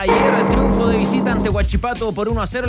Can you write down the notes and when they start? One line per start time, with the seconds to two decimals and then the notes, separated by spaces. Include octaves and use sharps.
0.08 C2 G2 D#3 A4 A#4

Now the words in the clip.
Ayer triunfo de visita ante Huachipato por 1 a 0.